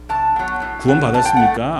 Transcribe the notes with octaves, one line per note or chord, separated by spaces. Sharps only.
C3 A5
F#3 B3
A2
F#3 B3
B2 A5
G5
A3 F#5